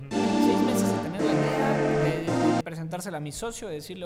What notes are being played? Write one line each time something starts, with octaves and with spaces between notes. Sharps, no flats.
A2 G3 A#3 D4 A5
D3 F3 A3 C4 D#4
A#2 F3 C4 D#4 F5